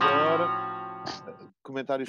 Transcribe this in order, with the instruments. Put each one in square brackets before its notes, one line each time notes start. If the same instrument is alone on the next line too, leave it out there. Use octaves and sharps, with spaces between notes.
[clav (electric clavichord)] A2 F3 C#4 F#4 F#5 A#5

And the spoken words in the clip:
da hora. Comentários